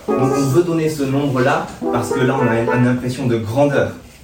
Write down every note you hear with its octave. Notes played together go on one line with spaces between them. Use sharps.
A3 C#4 F#4 G#4
G4
G#4
B3 E4 G4
G#4 A#4
A4 B4
A4 B4